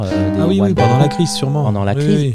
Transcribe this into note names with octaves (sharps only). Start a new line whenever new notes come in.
G2 D#4
G#3 B4 G5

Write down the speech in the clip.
Euh, ah oui, pendant la crise, sûrement. Pendant la crise.